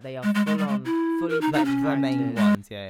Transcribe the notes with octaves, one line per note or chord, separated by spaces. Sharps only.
G#3
G#3
G#3
G3
G#3
E4
A#4
D#4
D#4
C#4
G#3